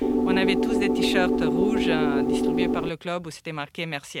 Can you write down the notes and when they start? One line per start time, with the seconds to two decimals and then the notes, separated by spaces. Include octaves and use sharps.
0.01 B3 C4 D4 F#4 G4 A4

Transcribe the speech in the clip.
On avait tous des t-shirts rouges euh, distribués par le club où c'était marqué Merci